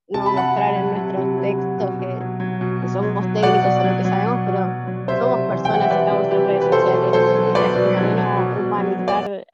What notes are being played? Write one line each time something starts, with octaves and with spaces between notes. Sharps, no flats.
C3 A5
B5
C3 F#5 A5
F#3
F#3
C3
C3
F#3
F#3
B2
B2
F#3
F#3
B2
B2
F#3
F#3
B2 D5 F#5
B2
F#3
F#3
B2
B2
F#3
F#3
C3 C5 E5
C3
E3
G5
E3 F#5
E5
C3 B4 D5
C3
E3 G4 B4
E3
B4
B2 A4 C5
B2
F#3 A4 C5
F#3
B2 B4 D5
B2
F#3
F#3
B2
B2
F#3
F#3
D5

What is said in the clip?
no mostrar en nuestros textos que, que somos técnicos en lo que sabemos, pero somos personas, estamos en redes sociales, eh, es bueno humanizar